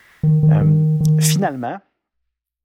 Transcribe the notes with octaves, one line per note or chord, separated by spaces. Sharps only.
D#3
D#3
D#3
D#3